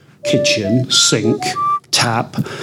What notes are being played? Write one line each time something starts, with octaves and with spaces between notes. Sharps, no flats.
D5
E5
F6
G#4
F#5
D6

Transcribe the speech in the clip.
kitchen, sink, tap.